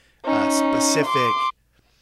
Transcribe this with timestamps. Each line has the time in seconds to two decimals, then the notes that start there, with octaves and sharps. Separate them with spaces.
0.24 C#4 D#4
1.06 C6 D6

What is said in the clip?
uh, specific